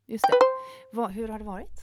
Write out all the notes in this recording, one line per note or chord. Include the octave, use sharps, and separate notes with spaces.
G5
B4
C5